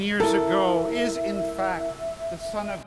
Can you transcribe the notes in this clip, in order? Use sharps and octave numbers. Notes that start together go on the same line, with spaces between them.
E4 A4 A#4 E5